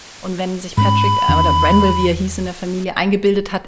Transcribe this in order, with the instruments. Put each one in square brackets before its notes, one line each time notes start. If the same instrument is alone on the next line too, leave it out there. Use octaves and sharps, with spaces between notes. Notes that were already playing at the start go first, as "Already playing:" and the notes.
[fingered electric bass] G#2 C#4 [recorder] B5
[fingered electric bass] E2 D#3 D4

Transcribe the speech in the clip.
Und wenn sich Patrick äh, oder Branwell, wie er hieß in der Familie, eingebildet hat,